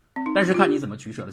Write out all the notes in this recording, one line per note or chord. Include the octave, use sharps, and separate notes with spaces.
C4
D#4
F4
G4